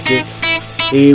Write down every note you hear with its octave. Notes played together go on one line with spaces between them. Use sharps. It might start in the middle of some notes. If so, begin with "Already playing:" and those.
D#4
E4
E4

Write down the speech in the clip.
que y